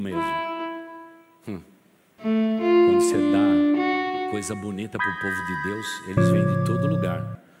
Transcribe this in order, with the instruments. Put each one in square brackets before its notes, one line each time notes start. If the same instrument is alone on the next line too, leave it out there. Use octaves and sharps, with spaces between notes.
[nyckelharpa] E4
[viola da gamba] A3
F4
D4
F#4
[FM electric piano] B5 D#6 G6 G#6 A#6 B6
A2 C#3 F3 C#5 D6 G#6